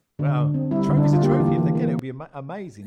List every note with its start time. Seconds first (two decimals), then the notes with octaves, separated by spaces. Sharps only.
0.19 D3 D4
0.37 D3
0.54 C4
0.71 G3 E4
0.89 D3
0.97 D4
1.06 D3
1.13 F4
1.23 A#3 G4
1.40 E3
1.58 E3
1.75 A#3